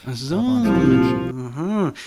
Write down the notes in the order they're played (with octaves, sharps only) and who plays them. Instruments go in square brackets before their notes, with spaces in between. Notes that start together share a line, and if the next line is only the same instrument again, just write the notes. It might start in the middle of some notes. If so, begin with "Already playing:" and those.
[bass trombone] C2 [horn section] F3